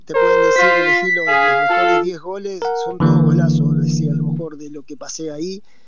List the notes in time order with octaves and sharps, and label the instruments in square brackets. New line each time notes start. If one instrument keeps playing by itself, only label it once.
[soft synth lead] A#4 [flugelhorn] C5
[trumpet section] F4 [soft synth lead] B6
[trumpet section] G#4 [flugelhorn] F5
[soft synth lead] F4 [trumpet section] A4
[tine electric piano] A#4 F#5
D3 E3 A#3